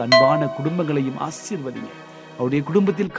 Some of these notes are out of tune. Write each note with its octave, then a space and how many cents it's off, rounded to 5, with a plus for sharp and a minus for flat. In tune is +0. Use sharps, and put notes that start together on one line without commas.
E5 +5 C6 +0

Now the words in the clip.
அன்பான குடும்பங்களையும் ஆசீர்வதிங்க. அவருடைய குடும்பத்தில்